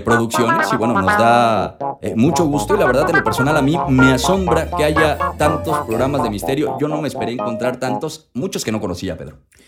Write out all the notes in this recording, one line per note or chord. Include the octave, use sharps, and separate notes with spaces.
A#2 D4
F3 D#4
E4
G2 D#4
A3
E3
G3
G2 G#3
E3
F#2
C#3 E3
F#2
C#3 E3
G#2
D4
F3
F#4
G#2 F#4
G4
F3 A4
A#4
F2 A#4
C#3 F3
F2 A#4
C#3 F3
A#2
F3
A#2 C#5
F3 C#5
F2 D5
D3 F3
F2
D3 F3
E2
C3 F3
E2
C3 F3
G#2 D#5
E3
G#2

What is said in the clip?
producciones y bueno, nos da eh, mucho gusto y la verdad de lo personal a mí me asombra que haya tantos programas de misterio. Yo no me esperé encontrar tantos, muchos que no conocía, Pedro.